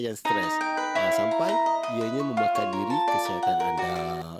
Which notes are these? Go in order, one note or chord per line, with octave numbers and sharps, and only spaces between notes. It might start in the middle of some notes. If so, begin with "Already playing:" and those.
D#4 A#5
D#5
G5
B4
E4 C#5
F5
A#5
A#5
D#5
D#5
B4
C#6
F4 C#5
C#5
A#4
A5
D5
A#4
F#5
A#4
F#4 D5
D5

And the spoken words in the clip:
yang stres. Ha, sampai ianya memakan diri kesihatan anda.